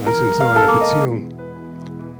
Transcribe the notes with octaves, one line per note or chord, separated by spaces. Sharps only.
A#4
F5
A4
A#3
D#5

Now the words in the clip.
als in so einer Beziehung.